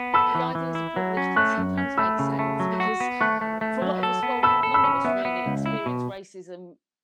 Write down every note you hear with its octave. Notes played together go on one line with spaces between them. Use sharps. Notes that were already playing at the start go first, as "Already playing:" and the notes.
Already playing: B3
A4 B5 E6
E3
E3
E4
F#3
C#4
A3 C#6 F#6
F#2
C#4
A3 B5 E6
C#3
A3
F#3
F#4
B3
A3 C#6 F#6
A3
A3
F#3
A4
B3
A4 B5 E6
A4
B5 E6
C#4
B3 E5
B3
C#2
E4
B2